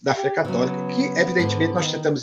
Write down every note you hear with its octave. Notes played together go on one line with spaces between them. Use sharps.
G4
C#3 F#3 B3
G#2 D3
D#3